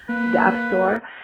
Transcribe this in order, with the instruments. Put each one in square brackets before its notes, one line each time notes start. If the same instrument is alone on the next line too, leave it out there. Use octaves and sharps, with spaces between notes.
[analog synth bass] A#3 [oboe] B4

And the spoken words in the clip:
the App Store,